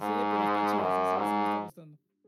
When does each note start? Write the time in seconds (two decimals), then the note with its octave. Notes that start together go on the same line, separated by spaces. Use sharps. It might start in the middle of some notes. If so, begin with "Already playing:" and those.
Already playing: G#2
0.80 F#2
1.18 G#2